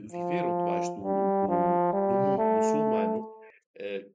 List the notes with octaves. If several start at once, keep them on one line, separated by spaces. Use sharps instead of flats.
F3
G3
F3
G3
A3